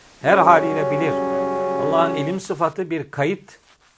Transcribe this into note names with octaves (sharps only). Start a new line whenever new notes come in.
C#3 F#3 G3 C#4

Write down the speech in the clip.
her haliyle bilir. Allah'ın ilim sıfatı bir kayıt